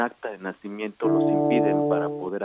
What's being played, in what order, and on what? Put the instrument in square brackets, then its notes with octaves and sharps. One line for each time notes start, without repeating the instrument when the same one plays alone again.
[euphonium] D3 [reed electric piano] E4